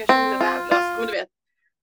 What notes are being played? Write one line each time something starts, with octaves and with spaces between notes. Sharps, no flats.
C4
F4
F4